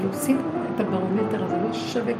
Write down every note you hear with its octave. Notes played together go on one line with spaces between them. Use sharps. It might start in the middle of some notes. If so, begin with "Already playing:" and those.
Already playing: A2
D4
E3
E4
B3 F4
A2 G4
A2 A4
E3 F5